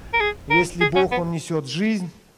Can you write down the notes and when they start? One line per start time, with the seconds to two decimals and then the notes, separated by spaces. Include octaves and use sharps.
0.13 A#4
0.20 G#4
0.50 A#4
0.81 G#4
0.96 C#4
1.11 B3